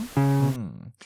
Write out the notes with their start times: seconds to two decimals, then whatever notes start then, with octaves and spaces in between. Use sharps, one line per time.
0.17 C#3